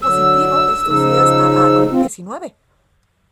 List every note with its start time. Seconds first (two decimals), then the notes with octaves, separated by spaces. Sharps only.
0.02 D3 F#3 E6
0.87 C#3 F3 D#4
1.91 C4 F4